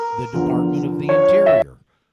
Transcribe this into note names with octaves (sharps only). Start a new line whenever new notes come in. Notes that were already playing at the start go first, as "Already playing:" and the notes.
Already playing: A#4
E2 D3 F3
C#5
E5